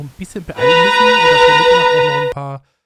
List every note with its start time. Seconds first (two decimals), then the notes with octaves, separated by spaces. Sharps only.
0.60 B4 A#5